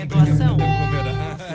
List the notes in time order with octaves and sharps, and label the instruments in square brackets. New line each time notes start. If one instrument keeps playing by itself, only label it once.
[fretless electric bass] A1 D3 D#3
[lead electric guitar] G4 G5